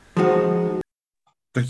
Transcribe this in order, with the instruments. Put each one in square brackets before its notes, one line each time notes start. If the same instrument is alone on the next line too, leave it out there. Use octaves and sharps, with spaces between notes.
[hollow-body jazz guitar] F3 G#3 B3 D#4 F#4